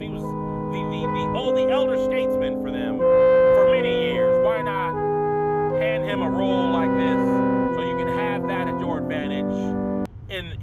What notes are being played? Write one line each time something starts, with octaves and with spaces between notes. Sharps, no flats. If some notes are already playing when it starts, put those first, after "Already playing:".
Already playing: D#3 G#3 B3
B4
B4
D3 G#3 C4 C5
D3 F3 B3 C5
B4
C5
D#3 B3 B4
G#4
C5
B2 G3 C4 B4
B4
B4
C3 F3 B3
B4
D4
D3 G3 B3
D4